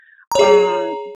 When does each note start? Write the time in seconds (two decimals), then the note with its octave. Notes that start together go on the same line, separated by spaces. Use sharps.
0.32 A#5
0.35 C#5
0.39 G#4